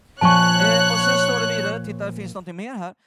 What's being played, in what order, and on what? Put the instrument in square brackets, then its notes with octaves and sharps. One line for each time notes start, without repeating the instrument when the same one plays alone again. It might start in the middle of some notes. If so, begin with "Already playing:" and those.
[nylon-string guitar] A#2 F3 G#5 [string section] C#5 F#6 [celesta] A5 C#6